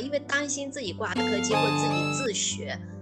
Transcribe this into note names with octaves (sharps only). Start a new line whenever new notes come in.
B3 A4 F5
D3 C5 D#5 G#5 A5 D#6
E6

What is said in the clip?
因为担心自己挂科，结果自己自学。